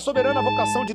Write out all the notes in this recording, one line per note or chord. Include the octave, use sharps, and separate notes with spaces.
G#2 A5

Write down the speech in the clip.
soberana vocação de